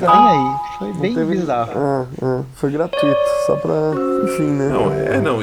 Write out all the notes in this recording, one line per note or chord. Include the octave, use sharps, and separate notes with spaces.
G#5 B5 D#6
C#5 D5
C#4 F#4 C5 E6
D7
B1 G4 E5
D3
G#2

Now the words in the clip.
tá nem aí. Foi não bem teve... bizarro. Ah, ah, foi gratuito, só pra... Enfim, né? Não, é, não.